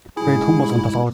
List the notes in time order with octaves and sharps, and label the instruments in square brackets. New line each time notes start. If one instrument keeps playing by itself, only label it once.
[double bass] G#2 G3 [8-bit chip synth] E4 [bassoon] G#4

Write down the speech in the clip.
Тэгээд хүн болгон толгоор